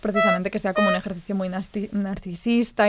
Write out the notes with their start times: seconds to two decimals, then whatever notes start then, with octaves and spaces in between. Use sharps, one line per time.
0.16 E5
0.76 D#5